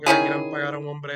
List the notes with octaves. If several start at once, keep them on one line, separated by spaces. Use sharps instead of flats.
D#3 C#4 E4 G#4